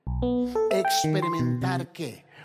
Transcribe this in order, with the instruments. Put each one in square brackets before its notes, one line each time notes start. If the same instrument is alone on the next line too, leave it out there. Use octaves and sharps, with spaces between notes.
[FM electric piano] B1
B3
A4
E5
G5
D#3
C6
B2
C3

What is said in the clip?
Experimentar qué.